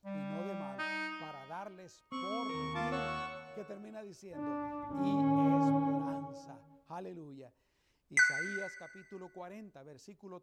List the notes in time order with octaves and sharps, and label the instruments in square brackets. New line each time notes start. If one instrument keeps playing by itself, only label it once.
[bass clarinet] G3
[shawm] D#4
[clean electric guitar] C4 [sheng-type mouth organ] C#6
[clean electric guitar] D#2 A#4
[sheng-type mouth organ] F4 A5 D6
[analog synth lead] C#5 [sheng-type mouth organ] F#5 C#6 E6
[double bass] D4
D#3 C#4
[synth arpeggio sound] F#6 B6